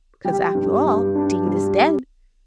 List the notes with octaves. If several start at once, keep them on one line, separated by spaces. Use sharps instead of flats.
G3 G5
G2
G2
D4
G3